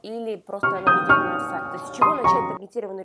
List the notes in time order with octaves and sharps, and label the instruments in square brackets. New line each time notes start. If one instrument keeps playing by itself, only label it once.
[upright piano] C#6 F6
D#6 G6
C#6 F6
C6 D#6
A#5 C#6